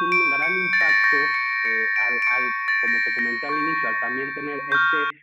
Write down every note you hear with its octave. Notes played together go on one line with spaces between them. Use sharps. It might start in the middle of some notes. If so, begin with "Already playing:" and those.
Already playing: C#6 G6
D7
C#7
A6
A#6
A6
C#6 G6 A#6
C#7
C#7
D7
D7
C#6 G6 C#7
A6
A#6
A#6
C#6 G6
C#6 F6 G6